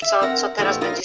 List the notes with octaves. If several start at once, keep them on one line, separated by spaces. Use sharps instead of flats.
E5
C4 A#4 F#5
A#2 F3 A3 B3 D#4 G4
D#4 F4 A#4